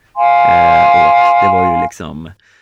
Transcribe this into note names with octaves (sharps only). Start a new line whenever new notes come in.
F5 G#5 C6